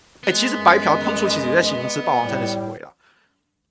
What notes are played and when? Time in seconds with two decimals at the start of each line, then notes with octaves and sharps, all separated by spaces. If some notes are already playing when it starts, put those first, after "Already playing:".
0.23 G#3 B3
0.56 F#2 D#5
2.19 A2 G3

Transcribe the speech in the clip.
哎，其实白嫖当初其实也在形容吃霸王餐的行为啦，